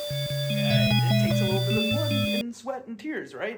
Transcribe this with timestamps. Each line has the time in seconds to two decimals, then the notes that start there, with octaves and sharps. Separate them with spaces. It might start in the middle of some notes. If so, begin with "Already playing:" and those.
Already playing: D5
0.10 C#3
0.30 C#3
0.50 G#3
0.71 B2 E5
0.91 B2 G#5
1.10 G#3 E5
1.30 B2 D5
1.51 B2
1.70 A3
1.91 A2
2.11 G#3